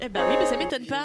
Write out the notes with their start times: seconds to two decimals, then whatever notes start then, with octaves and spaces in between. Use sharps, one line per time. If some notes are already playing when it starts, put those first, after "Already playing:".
0.15 C4 D#4 G#4 C#5
0.54 G#4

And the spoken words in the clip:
Eh bah oui, mais ça m'étonne pas.